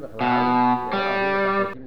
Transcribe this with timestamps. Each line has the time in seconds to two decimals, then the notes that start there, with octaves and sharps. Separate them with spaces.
0.21 B2
0.93 G3